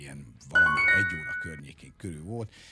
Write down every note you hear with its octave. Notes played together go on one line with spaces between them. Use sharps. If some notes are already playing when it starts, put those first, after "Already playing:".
F#6
C#6
C#7
A#6